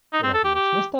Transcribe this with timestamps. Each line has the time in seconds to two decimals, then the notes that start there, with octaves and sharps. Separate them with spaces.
0.13 D#4
0.23 C4
0.34 A4
0.44 G4
0.55 G4